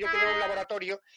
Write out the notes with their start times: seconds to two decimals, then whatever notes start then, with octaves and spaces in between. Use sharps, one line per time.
0.05 E4
0.15 G#4
0.25 D#4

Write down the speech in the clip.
yo tenía en un laboratorio